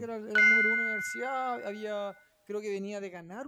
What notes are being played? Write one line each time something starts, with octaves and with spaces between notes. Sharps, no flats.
F#6 C7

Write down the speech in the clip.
que era, era el número uno de la universidad había creo que venía de ganar